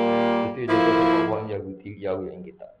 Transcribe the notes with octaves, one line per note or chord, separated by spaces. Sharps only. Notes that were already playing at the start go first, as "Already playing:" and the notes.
Already playing: A#2 G3 A#3
F3 A#3 E4